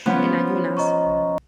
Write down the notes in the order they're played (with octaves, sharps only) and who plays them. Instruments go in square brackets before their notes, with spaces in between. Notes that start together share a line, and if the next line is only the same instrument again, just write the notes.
[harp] F3 B3 C#4
[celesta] D#5 A#5 C#6